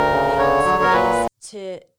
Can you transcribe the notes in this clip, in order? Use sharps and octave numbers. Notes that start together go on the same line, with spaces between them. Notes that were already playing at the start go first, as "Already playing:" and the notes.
Already playing: D2 A#4
C#3
D3 C#5
F#3
A#4
A#2 B4